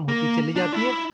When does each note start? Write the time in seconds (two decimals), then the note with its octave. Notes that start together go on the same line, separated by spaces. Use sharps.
0.08 A#3
0.56 D4
0.73 E4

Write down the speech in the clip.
होती चली जाती है